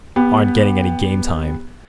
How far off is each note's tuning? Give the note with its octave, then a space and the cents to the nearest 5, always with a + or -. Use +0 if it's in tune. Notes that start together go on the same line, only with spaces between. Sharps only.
B3 -10 G4 +20